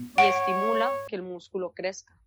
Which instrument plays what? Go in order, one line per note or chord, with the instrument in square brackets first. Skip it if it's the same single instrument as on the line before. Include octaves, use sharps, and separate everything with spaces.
[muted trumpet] C#5 [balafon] F#5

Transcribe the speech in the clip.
y estimula que el músculo crezca.